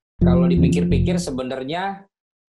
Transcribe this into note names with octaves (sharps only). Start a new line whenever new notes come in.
F1 F3
E2 C#3
F1